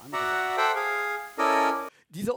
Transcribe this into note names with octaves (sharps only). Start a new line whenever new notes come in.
F#4 D5 E5 F#5 A#5
A4 C5 E5 F#5 G5
G#4 F5
C#4 E4 A4 A#4 D5 D#5